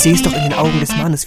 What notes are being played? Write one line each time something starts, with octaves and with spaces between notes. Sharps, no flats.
D5
C4
E5 F5
E4 C5
A#3 D#4
A3